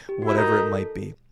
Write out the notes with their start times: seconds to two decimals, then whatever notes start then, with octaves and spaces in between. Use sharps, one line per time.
0.09 G4
0.22 F#4
0.27 E4
0.37 D#4 A#4
0.52 A4